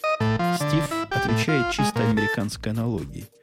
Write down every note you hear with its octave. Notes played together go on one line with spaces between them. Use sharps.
D#5
A2
F3
D3
E4
G4
A2
F4
G#3
A#2
A4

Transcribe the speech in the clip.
Стив отвечает чисто американской аналогией.